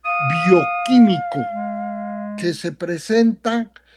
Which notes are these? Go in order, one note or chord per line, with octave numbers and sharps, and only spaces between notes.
F5 D#6
G#3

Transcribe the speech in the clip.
bioquímico que se presenta